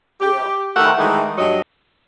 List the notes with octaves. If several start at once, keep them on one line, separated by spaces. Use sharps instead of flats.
G4
D#3 A3 A#4 E5 F#5
D#3 E3 G#3 A3
G2 F#3 D#5